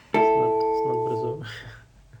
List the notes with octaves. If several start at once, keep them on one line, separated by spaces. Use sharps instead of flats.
E4 A4